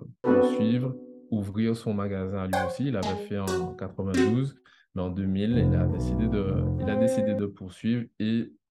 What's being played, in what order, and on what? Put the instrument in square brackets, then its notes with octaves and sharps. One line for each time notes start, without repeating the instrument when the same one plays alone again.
[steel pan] B3 C4 D4 F#4 A4 B4
[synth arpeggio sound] C5 C#5 F#5 G5
G#3
F#4
C4 F#4
[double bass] F1
B1
F1
C4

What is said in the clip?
poursuivre, ouvrir son magasin lui aussi. Il avait fait en 92, mais en 2000, il a décidé de, poursuivre et